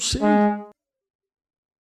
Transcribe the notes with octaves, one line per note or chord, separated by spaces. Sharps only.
G#3